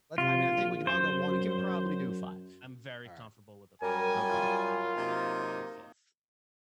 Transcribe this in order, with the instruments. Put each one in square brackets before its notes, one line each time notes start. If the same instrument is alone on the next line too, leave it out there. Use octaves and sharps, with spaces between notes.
[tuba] C3 [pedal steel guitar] F4
[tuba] A#1
[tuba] F#2 [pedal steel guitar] C5
[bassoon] F#2 [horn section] G3 G#5 [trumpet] A#4
[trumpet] F4
[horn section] C3 F#3 D#4 [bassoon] A#3